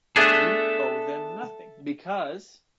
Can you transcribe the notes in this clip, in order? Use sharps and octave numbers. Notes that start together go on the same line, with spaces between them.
B3 D4 G#4 A4 E5